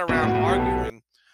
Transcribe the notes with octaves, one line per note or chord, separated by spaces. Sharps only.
B1 B2 F#4
A2
F#4
A2
B1 B2 G4
A4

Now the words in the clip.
around arguing